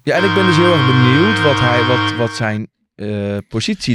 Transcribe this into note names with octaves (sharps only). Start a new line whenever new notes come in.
G#2 D#4 A#4 C6 C#6 G6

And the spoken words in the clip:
Ja, en ik ben dus heel erg benieuwd wat, hij, wat, wat zijn eh, positie